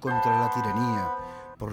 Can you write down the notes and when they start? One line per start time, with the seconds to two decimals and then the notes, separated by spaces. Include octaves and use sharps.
0.07 B3 C5 A5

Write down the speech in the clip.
contra la tiranía por